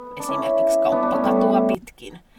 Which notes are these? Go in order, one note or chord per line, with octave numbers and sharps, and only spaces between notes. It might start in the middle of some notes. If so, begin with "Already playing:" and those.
Already playing: B3
D4
C#4 E4
C#4
B3 D4
B3 D4
A3 C#4
G3 B3